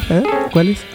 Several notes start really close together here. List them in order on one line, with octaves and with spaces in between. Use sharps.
G#4 A4 C#4 C4